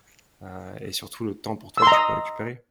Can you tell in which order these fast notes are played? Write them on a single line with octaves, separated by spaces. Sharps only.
E6 C6 A#5 D#5